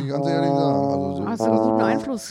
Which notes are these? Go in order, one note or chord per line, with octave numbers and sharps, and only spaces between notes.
C#3
A2